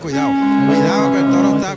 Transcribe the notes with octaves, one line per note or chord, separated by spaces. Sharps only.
C#4
G#3
E3
C#4
G#3